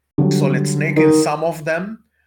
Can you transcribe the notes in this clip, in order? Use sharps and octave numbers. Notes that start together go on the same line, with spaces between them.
D3 F#3 G3
D#3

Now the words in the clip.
Solid Snake in some of them,